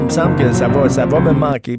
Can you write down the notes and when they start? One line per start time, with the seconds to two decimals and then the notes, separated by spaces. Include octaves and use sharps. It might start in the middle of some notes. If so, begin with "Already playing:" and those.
Already playing: F2 A#3
0.09 D#3
0.24 F#1
0.39 A#2
0.54 F#3
0.69 A#1
0.84 C3
1.00 F3
1.15 C#2
1.30 C3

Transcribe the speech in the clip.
Il me semble que ça va, ça va me manquer.